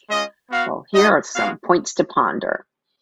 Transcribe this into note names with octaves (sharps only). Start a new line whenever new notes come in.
G#3 C#4 F4 D#5
B3 F#4 F5
G#3 D#4 F#4 D#5
G#3 B3 F#4 F5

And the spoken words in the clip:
Well, here are some points to ponder.